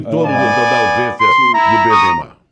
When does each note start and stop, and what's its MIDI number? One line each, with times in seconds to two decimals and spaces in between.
0.24 1.15 59
0.24 1.15 74
0.24 1.15 80
1.20 1.54 84
1.54 1.84 64
1.54 2.19 82
1.90 2.09 85
1.90 2.09 87